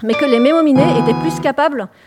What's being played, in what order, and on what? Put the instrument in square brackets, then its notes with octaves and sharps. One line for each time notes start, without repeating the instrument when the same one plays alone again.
[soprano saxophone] D5 [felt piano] D7
[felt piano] D2 E3 B3 [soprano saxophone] G#5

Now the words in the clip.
mais que les mémominés étaient plus capables